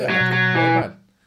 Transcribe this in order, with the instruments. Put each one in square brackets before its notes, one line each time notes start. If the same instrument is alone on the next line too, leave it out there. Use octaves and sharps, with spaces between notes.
[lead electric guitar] F#3
[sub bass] B2
[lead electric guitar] F#3
E3